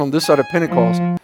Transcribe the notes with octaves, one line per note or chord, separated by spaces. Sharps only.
G#5
F3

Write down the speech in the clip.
on this side of Pentecost,